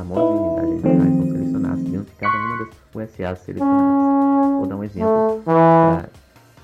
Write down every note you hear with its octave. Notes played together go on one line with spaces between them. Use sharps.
D#4 E4 B4
D#3 F3 F#3 A3 C4
C6 C#6 F#6 B6 C#7
C#4
A3
E3